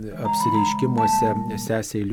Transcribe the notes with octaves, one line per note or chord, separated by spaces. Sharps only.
C#3 E3 G#3
A#5
C#3 E3 G#3 B5
A#5
C#3 E3 G#3
A#2 G3 A#3 A5
A#2 G3 A#3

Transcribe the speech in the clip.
apsireiškimuose sesiai